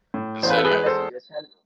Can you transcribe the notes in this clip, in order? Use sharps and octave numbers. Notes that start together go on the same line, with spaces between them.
A2
E2 C5
B4
A4
G#4 B4
G#3
A4 C5